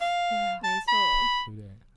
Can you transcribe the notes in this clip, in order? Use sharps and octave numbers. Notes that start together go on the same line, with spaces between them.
F5
A5
B5